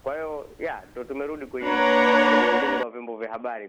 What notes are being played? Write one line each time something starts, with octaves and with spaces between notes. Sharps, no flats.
A#3 D4 B4 C#5 F#5 A#5